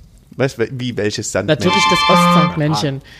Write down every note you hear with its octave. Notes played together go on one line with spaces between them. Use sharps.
A5 C6 D6
F3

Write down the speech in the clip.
was, wie welches Sandmännchen? Natürlich das Ostsandmännchen,